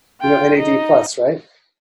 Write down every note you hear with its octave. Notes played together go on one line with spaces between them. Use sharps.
F4 G5
D#4 D#5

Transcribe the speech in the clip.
you know NAD plus, right?